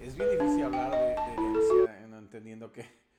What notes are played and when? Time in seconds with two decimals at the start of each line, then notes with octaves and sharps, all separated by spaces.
0.20 B4
0.40 D4
0.73 G5
0.93 D#5
1.17 A5
1.38 E4
1.55 A4
1.70 F#4